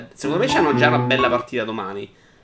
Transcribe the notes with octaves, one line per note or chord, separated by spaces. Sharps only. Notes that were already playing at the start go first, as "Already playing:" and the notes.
D3
A5
B2
C#6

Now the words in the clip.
Secondo me c'hanno già una bella partita domani,